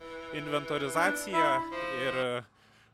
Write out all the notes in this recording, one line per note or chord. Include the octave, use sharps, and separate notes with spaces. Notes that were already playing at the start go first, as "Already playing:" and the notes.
Already playing: E3
D4
E4
F3